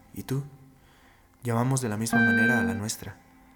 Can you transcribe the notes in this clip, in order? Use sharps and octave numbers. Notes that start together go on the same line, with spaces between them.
A#3 G5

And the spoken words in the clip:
¿Y tú? Llamamos de la misma manera a la nuestra.